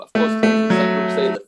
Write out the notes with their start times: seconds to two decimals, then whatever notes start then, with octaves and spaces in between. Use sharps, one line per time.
0.15 A3
0.43 A3
0.70 F#3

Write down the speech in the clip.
of course the second group say the